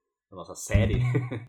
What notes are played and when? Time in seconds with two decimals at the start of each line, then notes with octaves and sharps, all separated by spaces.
0.74 G#2
0.84 E2
0.93 B2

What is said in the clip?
da nossa série